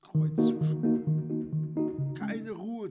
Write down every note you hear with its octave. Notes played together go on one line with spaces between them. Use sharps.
D#3
A#3 D#4 F#4
D#3
A#3 D#4 F#4
D#3
A#3 D#4 F#4
D#3
A#3 D#4 F#4
C#3
G#3 C#4